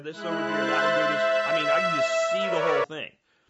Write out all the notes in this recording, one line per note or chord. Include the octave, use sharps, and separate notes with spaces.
G#3 E4 F#6
C5 E5 F#6 A6
E5
A#4 B4 C#5 D5